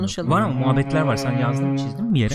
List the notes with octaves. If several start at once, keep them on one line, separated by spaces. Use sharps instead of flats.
A#2
C#3
C#3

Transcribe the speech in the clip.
konuşalım. Var ama muhabbetler var. Sen yazdın mı çizdin mi bir yere?